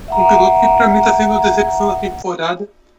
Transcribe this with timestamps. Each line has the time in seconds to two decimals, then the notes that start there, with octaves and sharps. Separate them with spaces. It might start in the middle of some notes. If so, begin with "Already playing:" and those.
0.08 E5 F#5 A#5